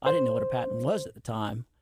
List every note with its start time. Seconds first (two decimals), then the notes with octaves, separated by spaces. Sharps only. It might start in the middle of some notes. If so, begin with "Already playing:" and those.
0.06 C5